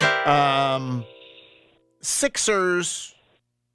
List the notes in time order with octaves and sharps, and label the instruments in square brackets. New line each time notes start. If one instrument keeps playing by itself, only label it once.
[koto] E4 G4 A#4 C5 D5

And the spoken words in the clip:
Um, Sixers,